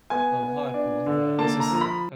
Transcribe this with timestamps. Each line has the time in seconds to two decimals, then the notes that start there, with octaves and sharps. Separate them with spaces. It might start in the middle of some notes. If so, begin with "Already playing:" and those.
0.10 B3 G#5
0.43 B3
0.74 D4
1.06 D3
1.38 A#3 A5
1.60 A#5
1.70 F3 A#5
1.81 B5